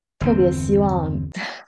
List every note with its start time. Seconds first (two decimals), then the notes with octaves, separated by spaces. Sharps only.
0.21 G1 E2 C4